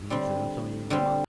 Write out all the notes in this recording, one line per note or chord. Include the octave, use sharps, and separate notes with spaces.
D3 G3 C4
D3 G3 C4